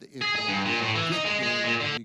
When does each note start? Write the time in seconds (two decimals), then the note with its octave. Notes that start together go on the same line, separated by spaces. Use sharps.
0.21 G#4
0.36 G#4
0.48 G2
0.65 A#2
0.81 A2
0.95 E3
1.12 D#4
1.25 G#3
1.43 G#3
1.63 A#2
1.80 D3